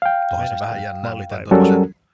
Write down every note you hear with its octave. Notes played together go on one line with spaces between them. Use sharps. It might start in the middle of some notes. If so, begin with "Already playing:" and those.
F5 G5
F#3 G3 C#4 F#4 A4 A#4